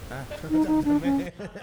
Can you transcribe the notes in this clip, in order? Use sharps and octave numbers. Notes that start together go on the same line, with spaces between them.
D#4
D#4
D4
C#4